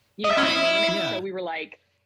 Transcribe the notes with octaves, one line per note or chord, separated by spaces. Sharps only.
D#5
E5
C#4
E4